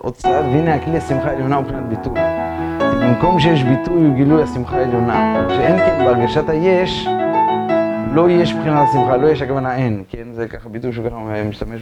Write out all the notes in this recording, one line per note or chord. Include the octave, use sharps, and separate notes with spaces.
E2 F#4 F#5
E3
E2
E3
E3 E4 E5
C#3
F#2
F#2
E2
E3 E4 E5
E2
E3
A2 C#4 C#5
E3 E4 E5
A2 A4 A5
E3 F#4 F#5
E3 E4 E5
C#3
E2 F#4
E2 B3 B4
E2
E3 F#4
E2 F#4
E3 A3 A4
F#2 C#4 C#5
F#4 F#5
F#3
E4 E5
F#2 E4 E5
F#3 F#4 F#5
A2 A4 A5
F#3
A2
F#3
A2 F#4 F#5
E4 E5
E3
A4 A5
A2 F#4 F#5
E3 E4 E5
A2
E3
A2
E3
E3 A4 A5
C#3 F#4 F#5
E2